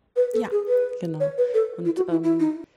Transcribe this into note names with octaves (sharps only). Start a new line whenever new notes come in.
B4
A4
G#4
B4
C#5
B4
A4
E4
F#4
E4
E4
D#4